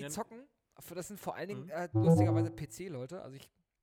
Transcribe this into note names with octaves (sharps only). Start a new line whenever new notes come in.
A2
E3
G#2
A2